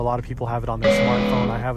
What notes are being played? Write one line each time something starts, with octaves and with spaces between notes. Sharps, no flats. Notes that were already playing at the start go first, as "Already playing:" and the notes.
G#3 B3 C#5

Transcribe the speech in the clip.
lot of people have it on their smartphone. I have